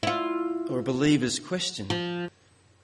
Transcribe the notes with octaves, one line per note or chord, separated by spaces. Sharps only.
E4 F4
F3